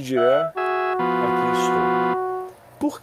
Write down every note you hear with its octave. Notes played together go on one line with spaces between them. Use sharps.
E5 F#5
F#4 G#4 E5
F3 B3